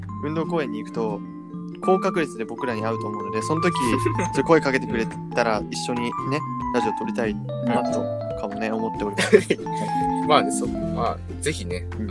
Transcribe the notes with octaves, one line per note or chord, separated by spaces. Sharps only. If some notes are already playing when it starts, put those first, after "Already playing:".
Already playing: F3
G#3 C6
F3
D4
F3
D4
F3
G#3 D6
F3
D4
B5
A2 C6
C6
A3
C6
A2
C6
E3 D6
B5
A2 C6
A3 A5
E3
D4
E3
B3 G#5
E3
G#5
D4
B5
D6
C3 C6
C6
B3
B5
D4 G#5
A5
G#3
C3
D5
B3
G#5
F5
E5
A2 D5
A3 E5
C4 F5
F3 A5
A2
A3
E3 A5
G#5
C4
A5
E4
F5
G#3
E5
E3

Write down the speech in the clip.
運動公園に行くと高確率で僕らに会うと思うのでその時声かけてくれたら 一緒にねラジオ撮りたいなとかもね思っております。まあね、そまあ、ぜひね、うん。